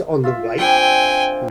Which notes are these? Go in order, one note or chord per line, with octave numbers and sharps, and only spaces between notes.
F4 E5
D3 G3 C4 G5 G#5